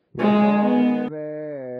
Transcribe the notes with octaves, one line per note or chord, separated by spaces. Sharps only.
G#3
B3